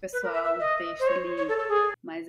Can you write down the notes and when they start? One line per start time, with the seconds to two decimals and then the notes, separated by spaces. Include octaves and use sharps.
0.13 B4
0.23 A#4
0.34 E5
0.44 E5
0.60 D#5
1.00 C5
1.07 C#5
1.38 C#5
1.48 A4
1.59 A4
1.69 G#4